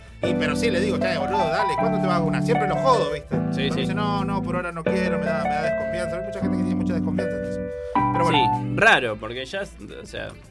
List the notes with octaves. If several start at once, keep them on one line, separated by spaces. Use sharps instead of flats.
G2 E3 G3 B3 D4 B4 D5
C5 E5
D5 F#5
A5
E5 G5
G5 B5
D2 D3 F#3 E5 G5
D5 F#5
C5 E5
B4 D5
A2 E3 G3 B3
F#2 F#3 A3 B4 D5
B4 D5
C5 E5
D5 F#5
C5 E5
G2 F#3 B3 D4
B4 D5
B2 G3 B3 D4 G5 B5
G5 B5
F#5 A5